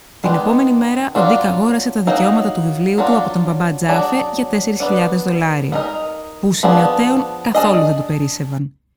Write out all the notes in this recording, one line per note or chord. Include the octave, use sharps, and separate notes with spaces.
D#3 G#3 B3 D4
F#3 D4 F4
F#3 A#3 D#4
F#3 D4 F4
F#3 D4 G#4 D5
F#3 B3 D4
B3 D#4 A#4 D#5
F3 B3 D4 G#4
D4 G#4 D#5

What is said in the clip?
Την επόμενη μέρα, ο Ντίκ αγόρασε τα δικαιώματα του βιβλίου του από τον μπαμπά Τζάφε για 4.000 δολάρια, που σημειωτέον καθόλου δεν του περίσευαν.